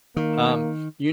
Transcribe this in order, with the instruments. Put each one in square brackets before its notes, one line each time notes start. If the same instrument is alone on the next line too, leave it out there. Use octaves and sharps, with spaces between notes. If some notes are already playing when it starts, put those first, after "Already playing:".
[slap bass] D#3 [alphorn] A#3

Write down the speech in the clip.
Um, you